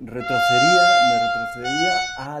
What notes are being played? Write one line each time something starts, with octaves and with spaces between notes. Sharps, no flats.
F5
F#5